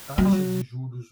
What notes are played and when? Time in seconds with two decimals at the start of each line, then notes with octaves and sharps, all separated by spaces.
0.18 F#3
0.25 G3
0.32 F#3